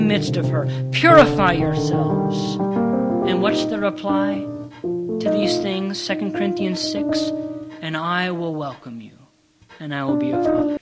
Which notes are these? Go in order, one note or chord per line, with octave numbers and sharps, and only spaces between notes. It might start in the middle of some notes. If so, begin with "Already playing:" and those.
Already playing: D#3 F3 G3
D3
C3
C3
D3
D#3
D3
D#3
G3
G3
A#3
C4
F4
G4
D#4
D4
D4
F3
A3
D#4
F4
F4
D#4
F4
D#4
D#4
D#4
D4
D#4
D4
F4
D#4
D4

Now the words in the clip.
midst of her. Purify yourselves. And what's the reply to these things? 2 Corinthians 6 And I will welcome you, and I will be a father